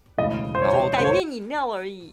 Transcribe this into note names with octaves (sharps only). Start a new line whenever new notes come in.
E1 D2 C#3 E3 D#5
C5
C#5
C5
C#5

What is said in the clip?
然后改变饮料而已。